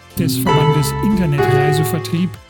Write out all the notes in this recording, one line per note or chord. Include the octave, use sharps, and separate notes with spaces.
B2 C4
C#2 A4 B5
F4
A2 F#4 G#4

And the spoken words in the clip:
des Verbandes Internetreisevertrieb,